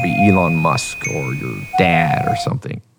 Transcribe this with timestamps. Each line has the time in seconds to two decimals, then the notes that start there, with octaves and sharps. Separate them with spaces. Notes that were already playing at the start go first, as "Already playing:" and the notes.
Already playing: F5 D#7
1.04 C#7
1.73 F#5
1.91 F5
2.08 F#5
2.25 F5